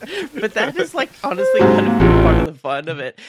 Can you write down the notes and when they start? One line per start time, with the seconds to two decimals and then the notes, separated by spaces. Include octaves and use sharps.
1.36 C5
1.59 G#2 C3 F#3
1.86 A#3
2.00 A1 E2 C3 F4